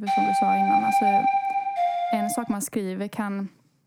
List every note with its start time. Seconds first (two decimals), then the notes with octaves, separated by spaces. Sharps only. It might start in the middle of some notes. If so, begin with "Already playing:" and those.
0.07 G5
1.76 F5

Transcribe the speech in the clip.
För som du sa innan, alltså, en sak man skriver kan